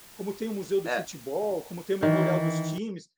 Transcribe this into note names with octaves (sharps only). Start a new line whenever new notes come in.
D#3 E3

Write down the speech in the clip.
Como tem o Museu do é. Futebol, como tem o Memorial dos Times.